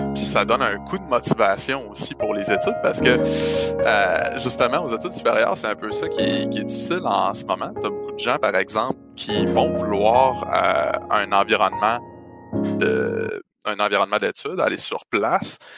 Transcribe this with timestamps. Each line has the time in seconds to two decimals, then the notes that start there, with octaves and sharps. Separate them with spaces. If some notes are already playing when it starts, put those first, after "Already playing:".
Already playing: C#2 C#3 G#3 F5
2.20 D#5
2.48 F5
2.55 D#5
2.64 F5
3.00 D#2 D#3 G#3 C#4 A#4
3.19 C#5
3.40 A#4
3.54 C#5
3.60 A#4
3.79 C#5
4.19 F5
4.59 D#5
5.90 G#4
6.03 A#4
6.17 A#2 G#3 C#4 C#5
7.76 G#4
9.29 G#4
9.35 F2 F3 G#3 C#4 A#4
9.55 D#5
9.75 D#5
10.14 G#5
11.72 A#5
12.53 G#2 F3 G#3 C#4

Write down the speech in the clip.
Puis ça donne un coup de motivation aussi pour les études parce que euh, justement, aux études supérieures, c'est un peu ça qui est, difficile en ce moment. Tu as beaucoup de gens, par exemple, qui vont vouloir euh, un environnement de un environnement d'études, aller sur place,